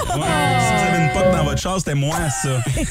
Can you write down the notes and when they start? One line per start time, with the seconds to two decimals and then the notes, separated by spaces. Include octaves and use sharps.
0.25 A1 F#4 C5
0.63 B1
1.20 C#2 G#2 D3 C#5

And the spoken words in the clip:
que si vous avez une poque dans votre char, c'était moi, ça.